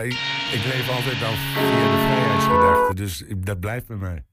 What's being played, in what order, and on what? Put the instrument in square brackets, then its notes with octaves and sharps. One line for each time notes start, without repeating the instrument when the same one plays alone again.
[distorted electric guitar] C#2 A#4
[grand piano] F#2 G#3 [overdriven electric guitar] A3
[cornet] B4